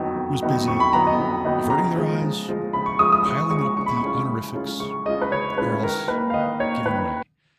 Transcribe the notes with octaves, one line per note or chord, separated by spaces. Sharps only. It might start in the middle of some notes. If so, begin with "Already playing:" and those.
Already playing: F2 D#3 F#3 B3 D#4
F2
D#3 F#3 B3 D#4
F2 C#6
B5
D#3 F#3 B3 D#4 A#5
D#5
F2
D#3 F#3 B3 D#4
C#3 A#5
F3 G#3
C#3
F3 G#3
C#3 B5
C#6
F3 G#3 D#6
D#6
C#3 C#6
F3 G#3 C#6
C#3 C#6
B5
C#6
G#3 C#4 F4
C#3
G#3 C#4 F4
C#3 C#6
G#3 C#4 F4 D#5
B4
C#3 C#5
G#3 C#4 F4 B4
D#3 A#4
A#3 D#4 B4
F5
D#3 D#5
A#3 D#4 C#5
D#3 B4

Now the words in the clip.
was busy averting their eyes, piling up the honorifics, or else giving way